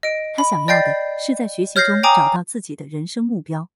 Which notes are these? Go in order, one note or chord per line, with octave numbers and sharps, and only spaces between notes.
D#5 D7
B5
D5 D#5 G5 G6 A6 C7
C#5 F6 G6 A#6 C7
G5 G#5 A#5 D6 D#6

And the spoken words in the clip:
他想要的是在学习中找到自己的人生目标，